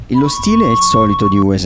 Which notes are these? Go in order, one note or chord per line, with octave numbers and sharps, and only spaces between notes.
B5
C#6
C#6